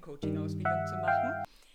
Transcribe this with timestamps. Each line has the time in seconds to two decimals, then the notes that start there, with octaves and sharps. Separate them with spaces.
0.23 G2 D#3 G3
0.65 E5 F#5
1.08 F5 G5